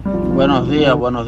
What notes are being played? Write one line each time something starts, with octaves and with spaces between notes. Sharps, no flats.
G3
F3
D#3
F3
D3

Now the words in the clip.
Buenos días, buenos